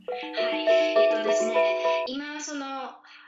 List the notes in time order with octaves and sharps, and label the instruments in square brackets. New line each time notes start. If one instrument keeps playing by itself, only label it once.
[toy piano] B4 F#5
D#4
F#4 A#4 E5
D#4
F#4 A#4 E5
D#4
G#4 B4 E5 A#5
D#4
G#4 B4 E5 A#5
F#4
B4 E5 B5
F#4
B4 E5 B5